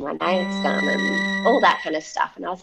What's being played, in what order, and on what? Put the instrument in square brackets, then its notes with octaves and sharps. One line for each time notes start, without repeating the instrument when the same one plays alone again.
[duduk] G3 [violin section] B6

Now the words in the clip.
my nails done and all that kind of stuff. And I was